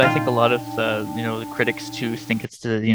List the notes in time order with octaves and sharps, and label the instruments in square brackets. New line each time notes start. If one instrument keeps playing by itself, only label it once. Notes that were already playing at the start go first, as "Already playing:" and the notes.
[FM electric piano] A#2 D#4 G5 [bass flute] D4 [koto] F4